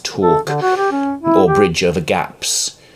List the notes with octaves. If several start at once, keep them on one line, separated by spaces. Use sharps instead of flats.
A4
D3
F#4
G4
C#4
E4
G4